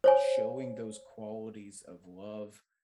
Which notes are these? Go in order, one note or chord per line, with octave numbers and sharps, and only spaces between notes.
C5 C#5 G#5